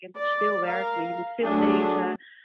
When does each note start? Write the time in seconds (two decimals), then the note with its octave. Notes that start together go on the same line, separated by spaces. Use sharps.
0.15 D5
0.67 A#4 F5
1.42 F#3 A3 D4 G#4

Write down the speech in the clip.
En het is veel werk, maar je moet veel lezen.